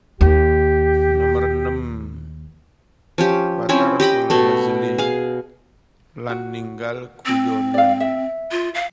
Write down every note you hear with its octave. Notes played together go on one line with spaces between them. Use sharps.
D#2 G4
F3 C#4 G4
F3 C4 C#4 E4
G4 D#5 G5 B5
B2 A3
G#4 F5
F#4
C4
D5 F5
E5
F4
F5